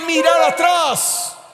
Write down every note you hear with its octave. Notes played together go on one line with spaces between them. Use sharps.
C5
C#5
F#5